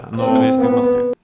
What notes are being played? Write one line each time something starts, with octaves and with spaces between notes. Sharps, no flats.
C4
B3